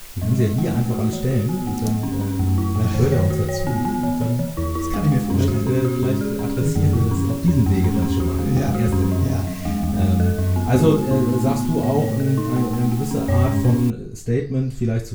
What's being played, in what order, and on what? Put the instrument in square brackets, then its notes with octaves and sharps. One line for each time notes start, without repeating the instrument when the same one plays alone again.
[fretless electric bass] G#2 [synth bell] F#3
[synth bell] F#3
A3
A3
F#4
E3
F#4
B3
A3
F#3
C#4
C#4
[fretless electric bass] F#2 [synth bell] A3
[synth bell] E4
A3
D#3
C#5
F#4
C#5
B3
B3
E3
E3
E3
[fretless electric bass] E2 [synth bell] E4
[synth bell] E4
G#3
G#3
[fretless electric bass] F#2 [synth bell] C#4
[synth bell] F#4
[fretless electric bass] G#2
[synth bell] C#4
[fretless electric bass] B2
[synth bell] F#4
[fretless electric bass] G#2 [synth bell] C#4
[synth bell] G#4
C#4
G#4
[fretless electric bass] F#2 [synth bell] A3
[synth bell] E4
C#4
E3
[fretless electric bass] E2 [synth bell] C#4
[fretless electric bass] F#2 [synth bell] A3
[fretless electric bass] G#2 [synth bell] C#4
[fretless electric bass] E2 [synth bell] C#4
[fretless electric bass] E2 [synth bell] F#4
[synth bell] G#3
G#3
F#4
[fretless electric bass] E2
[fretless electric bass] F#2 [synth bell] C#4
[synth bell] F#3
F#3
F#3
[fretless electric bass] E2 [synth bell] G#3
[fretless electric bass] E2 [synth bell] G#3
[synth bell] G#3
A4
[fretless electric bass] F#2 [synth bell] F#3
[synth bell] B3
[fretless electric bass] G#2 [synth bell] F#4
[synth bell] B3
[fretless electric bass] A2 [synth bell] D#4
[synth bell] B3
B3
B3
[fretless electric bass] A2 [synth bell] C#5
[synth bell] C#5
A4
D#4
A3
A3
A3
C#4
[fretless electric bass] F#2 [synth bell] C#5
[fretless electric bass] G#2 [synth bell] C#4
[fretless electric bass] B2 [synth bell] C#4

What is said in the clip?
Wir können sie ja hier einfach alle stellen und dann, äh, vielleicht hört er uns ja zu und dann das kann ich mir vorstellen. Vielleicht, äh, vielleicht adressieren wir das auf diesem Wege dann schon mal in, ja. in erster Linie. Ja. Ähm, also äh, sagst du auch ein, ein, eine gewisse Art von Statement, vielleicht zu